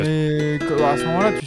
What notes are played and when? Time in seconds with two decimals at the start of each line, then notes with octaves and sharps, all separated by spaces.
0.39 B4
0.60 E4
0.78 B2
1.00 G5
1.21 G#4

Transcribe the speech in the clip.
à ce- Mais que- à ce moment-là, tu